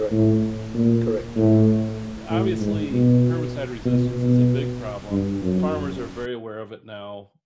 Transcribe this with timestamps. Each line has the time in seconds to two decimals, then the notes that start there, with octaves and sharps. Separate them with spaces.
0.11 A2
0.74 A#2
1.36 A2
2.30 A2
2.61 G#2
2.92 B2
3.85 B2
4.17 B2
5.11 G2
5.42 F#2